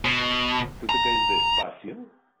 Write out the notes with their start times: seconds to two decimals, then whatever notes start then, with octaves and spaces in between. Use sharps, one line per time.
0.05 B2
0.89 A#5